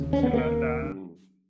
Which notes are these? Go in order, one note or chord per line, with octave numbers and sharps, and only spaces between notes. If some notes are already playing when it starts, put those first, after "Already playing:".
Already playing: D#2 C#3
C#4
B3
A#3